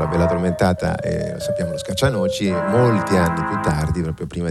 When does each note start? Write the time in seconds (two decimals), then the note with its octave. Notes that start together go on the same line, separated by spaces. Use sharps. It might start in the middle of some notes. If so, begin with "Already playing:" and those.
Already playing: F2 C3 D#3
0.21 E5
0.50 D#5
0.78 C#5
0.98 D5
1.20 D#5
1.41 D5
1.63 C#5
2.04 C5
2.47 D#3 G#3 C4 E4 D5